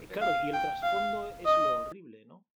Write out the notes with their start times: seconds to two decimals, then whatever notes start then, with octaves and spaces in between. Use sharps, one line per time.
0.22 F5
0.53 G5
0.83 F5
1.46 D#5